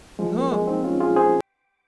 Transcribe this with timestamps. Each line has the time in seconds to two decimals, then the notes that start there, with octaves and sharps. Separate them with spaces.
0.19 F3 G#3
0.35 F#3 A#3
0.51 G#3 C4
0.67 C4 D#4
0.84 C#4 F4
1.00 F4 G#4
1.16 G#4 C5